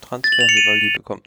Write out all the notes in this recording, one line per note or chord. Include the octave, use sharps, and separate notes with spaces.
A6
F#7
F7
C#7
D#7